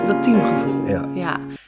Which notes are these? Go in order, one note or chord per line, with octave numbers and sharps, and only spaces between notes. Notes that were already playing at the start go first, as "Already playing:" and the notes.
Already playing: C#3 G3 A#3 C#4 F4
C#3
G3 A#3 C#4 F4
C#3